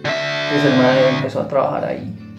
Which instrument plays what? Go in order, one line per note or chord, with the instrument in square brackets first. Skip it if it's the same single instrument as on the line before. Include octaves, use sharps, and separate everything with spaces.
[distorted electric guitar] D3 E5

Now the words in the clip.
Entonces el mae empezó a trabajar ahí.